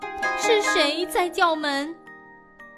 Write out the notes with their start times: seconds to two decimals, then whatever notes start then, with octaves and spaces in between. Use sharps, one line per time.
0.02 F4 G4 G#4
0.22 E4 F#4 C5 D#5 G#5
0.43 D#4 F4 G#4
0.63 C5 D#5 G#5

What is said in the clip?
是谁在叫门？